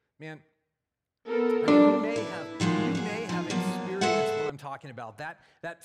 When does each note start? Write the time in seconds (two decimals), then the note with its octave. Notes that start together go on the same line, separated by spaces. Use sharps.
1.26 B3 A4 A#4
1.68 G3 D4
2.16 E4 B4
2.60 D#3 F3 F#3 G#3 A#3
2.95 F#3 G#4
3.29 F3 D#4
3.50 F3 F#3 A#3 B3
4.01 G#4 A4 B4 C5 E5 F#5